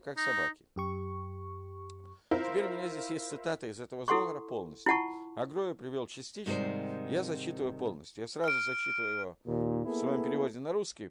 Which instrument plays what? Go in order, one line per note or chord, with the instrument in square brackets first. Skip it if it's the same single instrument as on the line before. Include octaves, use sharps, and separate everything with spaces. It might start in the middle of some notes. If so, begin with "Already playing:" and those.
[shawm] D#4
[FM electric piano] F#2 G4 C#6
[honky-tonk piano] E4 F4 A#4 C5
[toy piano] E4 A4 F#5 C6 C#6
E4 F4 F#5 A5 C#6
[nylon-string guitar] G#2 C3 D#3 G3 C5
[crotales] F6 D7
[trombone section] D#2 A#2
A#3 B3 E4 G#4 A4